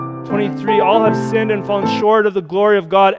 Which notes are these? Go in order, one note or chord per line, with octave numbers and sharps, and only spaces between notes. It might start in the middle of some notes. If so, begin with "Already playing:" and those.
Already playing: C3 E3 D6
D3 C4
A4 A5
A4 A5
E4 E5
C3 A3 C4 A4 A5
A2 E3 C4 A4 A5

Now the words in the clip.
23. All have sinned and fallen short of the glory of God.